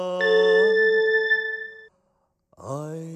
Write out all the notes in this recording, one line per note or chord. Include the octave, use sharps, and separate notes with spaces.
A4 A6